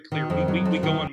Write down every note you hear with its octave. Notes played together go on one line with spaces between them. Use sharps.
D#3
F2
F#3
F2
D#3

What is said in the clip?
clear. We, we, we go on